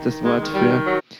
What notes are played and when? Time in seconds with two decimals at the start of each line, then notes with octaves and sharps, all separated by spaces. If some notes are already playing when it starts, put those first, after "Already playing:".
Already playing: D#3
0.24 G#3
0.39 D#3
0.54 G3
0.85 F#3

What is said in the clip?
das Wort für